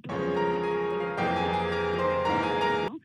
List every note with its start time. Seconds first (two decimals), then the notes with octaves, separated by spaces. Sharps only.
0.09 E2 C#3 F3 G#3 C#5 C#6
0.36 A#4 A#5
0.63 G#4 G#5
1.00 F5
1.17 F2 C3 E3 A#3 G4 G5
1.36 G#4 G#5
1.53 G#4 G#5
1.72 A#4 A#5
1.98 C5 C6
2.25 G#2 E3 A#3 A#4 A#5
2.43 G#4 G#5
2.61 A#4 A#5